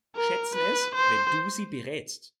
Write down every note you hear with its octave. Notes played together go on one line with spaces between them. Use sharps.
A#4
B4
C5